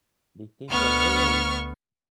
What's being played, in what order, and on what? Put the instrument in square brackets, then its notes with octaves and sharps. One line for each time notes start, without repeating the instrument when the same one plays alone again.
[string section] D2 C#6 F6 [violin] B3